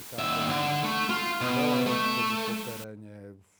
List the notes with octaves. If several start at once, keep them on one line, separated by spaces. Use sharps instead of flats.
D#2 E5
D3
A3
F4
B2
A3